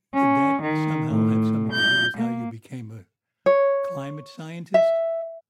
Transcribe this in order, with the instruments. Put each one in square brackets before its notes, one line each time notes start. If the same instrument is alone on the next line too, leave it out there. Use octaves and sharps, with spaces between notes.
[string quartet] C#4
D#3
A2
G6
A#3
[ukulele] C#5
E5